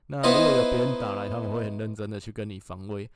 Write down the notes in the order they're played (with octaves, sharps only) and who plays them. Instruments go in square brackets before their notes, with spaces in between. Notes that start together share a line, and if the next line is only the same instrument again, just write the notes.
[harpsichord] B3 D#4 E4 C5 D#5